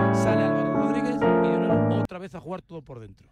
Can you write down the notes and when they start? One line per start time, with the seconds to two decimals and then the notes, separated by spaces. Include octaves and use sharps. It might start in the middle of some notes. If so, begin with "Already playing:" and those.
Already playing: A2 G3 C#4 C#5
0.27 D3 A3 E4
0.74 D3 A3 C#4
1.22 F3 A3 C#4 A#4
1.69 A2 E3 A#3 D4